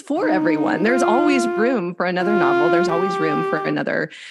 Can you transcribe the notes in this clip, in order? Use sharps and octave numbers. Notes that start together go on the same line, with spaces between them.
D#4
F4
F4
G4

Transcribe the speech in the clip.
for everyone. There's always room for another novel. There's always room for another